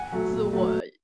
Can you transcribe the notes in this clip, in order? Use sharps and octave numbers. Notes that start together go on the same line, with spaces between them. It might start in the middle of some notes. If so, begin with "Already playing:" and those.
Already playing: F#5 G#5
F#3 A3
A#2
F#3 A3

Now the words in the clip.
自我、